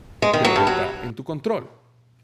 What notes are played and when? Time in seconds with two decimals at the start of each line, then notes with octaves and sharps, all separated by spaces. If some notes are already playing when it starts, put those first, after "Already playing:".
0.22 G#3
0.33 D#3
0.45 F#3
0.56 G2
0.67 F#3